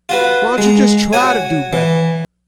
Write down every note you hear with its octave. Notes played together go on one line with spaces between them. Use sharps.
F4 F#4 B4
G#3 A#5
F#4 C#5 G#5
E3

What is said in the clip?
Why don't you just try to do better?